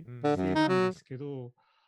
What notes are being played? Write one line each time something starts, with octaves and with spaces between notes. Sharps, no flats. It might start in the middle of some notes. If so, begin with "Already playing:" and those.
D3
F#2
D#4
F#3